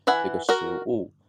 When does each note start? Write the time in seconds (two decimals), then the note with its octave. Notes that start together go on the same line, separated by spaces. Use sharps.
0.07 E3 E5 F#5 G#5
0.49 F#4 A#4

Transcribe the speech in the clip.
这个食物